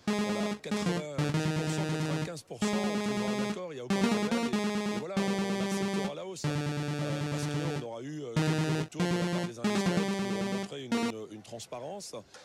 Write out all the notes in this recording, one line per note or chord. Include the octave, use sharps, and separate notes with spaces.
G#3
G#3
F3
D3
D#3
G#3
G3
A#3
G#3
A#3
G#3
G3
D3
D#3
F3
G#3
G3
F3
G3
A#3